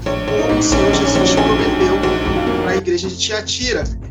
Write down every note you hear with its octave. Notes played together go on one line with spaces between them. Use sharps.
A#1 C#5
A#1
D#4
G#2
A#1 C#4
C#4
A#1
C#4
A#1
F#4
A#1 G#4
G#2
G#2
A#1 F#4
G#2
F4
A#3